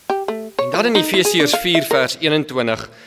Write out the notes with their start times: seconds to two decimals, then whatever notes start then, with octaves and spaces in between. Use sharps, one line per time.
0.10 G4
0.28 A3
0.59 C#5
0.74 F3
0.95 D#4
1.14 E4
1.25 G#4
1.40 D4
1.53 F5
1.75 E5
1.91 A#4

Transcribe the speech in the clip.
En dan in Efesiërs 4 vers 21